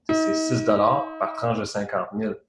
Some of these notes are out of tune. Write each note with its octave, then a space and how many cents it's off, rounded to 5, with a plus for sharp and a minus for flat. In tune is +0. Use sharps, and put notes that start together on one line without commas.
D#4 +40